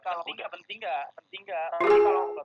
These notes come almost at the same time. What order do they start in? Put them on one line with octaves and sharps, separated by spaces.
F4 G4 G#4 G#5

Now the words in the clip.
Nggak, penting nggak? penting nggak? Penting nggak? Tapi penting kalau nggak